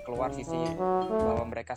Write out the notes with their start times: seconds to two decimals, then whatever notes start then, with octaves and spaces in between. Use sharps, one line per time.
0.15 C#3
0.47 E3
0.78 F#3
1.10 A3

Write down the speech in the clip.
keluar sisi bahwa mereka